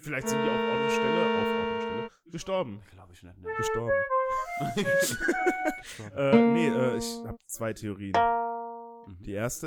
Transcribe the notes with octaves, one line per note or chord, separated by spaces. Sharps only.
A3 A#4
A4
C#5
C5
F5
C#5
F#6
F#5
A#3
A#3